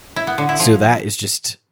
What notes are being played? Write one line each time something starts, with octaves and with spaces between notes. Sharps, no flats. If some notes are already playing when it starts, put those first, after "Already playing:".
E4
B3
D3
E4
F3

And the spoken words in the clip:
So that is just